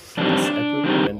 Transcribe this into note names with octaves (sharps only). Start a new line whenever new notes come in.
F2 D#3 G3 C4 D4
D#3 G3 C4